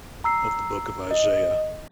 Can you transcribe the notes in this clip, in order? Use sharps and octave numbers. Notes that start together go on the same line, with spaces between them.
A#5 E6 C7
D#5